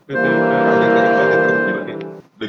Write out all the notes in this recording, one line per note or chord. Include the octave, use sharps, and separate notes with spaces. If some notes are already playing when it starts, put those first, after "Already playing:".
D3 E3 G3 A#3 C5